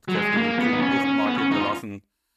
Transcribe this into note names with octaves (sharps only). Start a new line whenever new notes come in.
F#3
G#3
A#3
B3
D#4
C#4
C#4
B3
C#4
D#4
F4